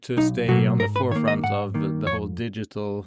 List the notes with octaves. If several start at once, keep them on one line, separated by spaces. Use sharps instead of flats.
B1 D#4
B2 F#3 A#3 F#4
G#2 A#4
B4
D#3 A#3 C#5
D#5
G#2 F#5
D#3 A#3
F2 C#5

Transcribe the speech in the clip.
to stay on the forefront of the whole digital